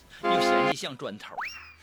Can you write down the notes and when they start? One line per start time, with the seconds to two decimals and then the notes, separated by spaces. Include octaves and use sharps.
0.24 G#3 C4 F4